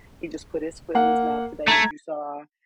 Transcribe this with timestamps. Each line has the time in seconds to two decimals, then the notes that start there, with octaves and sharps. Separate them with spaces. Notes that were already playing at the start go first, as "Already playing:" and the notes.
0.95 A#3 F#5
1.68 A3 A#5 G#6